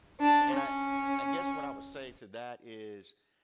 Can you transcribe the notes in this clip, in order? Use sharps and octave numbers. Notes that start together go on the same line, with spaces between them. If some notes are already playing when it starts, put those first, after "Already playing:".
D4
C#4